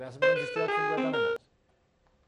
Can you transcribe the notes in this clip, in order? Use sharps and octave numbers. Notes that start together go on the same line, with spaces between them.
C5
B4
A4
G#4
C4
A#4